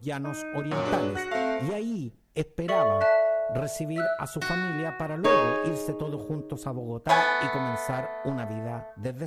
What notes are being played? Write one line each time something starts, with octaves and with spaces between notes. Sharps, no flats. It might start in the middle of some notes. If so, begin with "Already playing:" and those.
D#4
F#2 A#2 F#3
D4 G#4 B4
F#4 F#6 A#6 C#7
A3 C4 F5
A4 D5 E5 C#6 C#7 F#7
E5 A5 F#6 B6
E5 E6 F#6
F#4
D#4 G#4 C#5 D#5
A3 B3 G#5